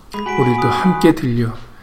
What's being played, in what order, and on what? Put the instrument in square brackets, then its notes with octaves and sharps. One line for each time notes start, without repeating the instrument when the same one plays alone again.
[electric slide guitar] G#3 [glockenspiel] B5
[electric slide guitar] F#4 [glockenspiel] G#5 B6 D7
[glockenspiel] D#6 F#6
[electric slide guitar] D#3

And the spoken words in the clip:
우리도 함께 들려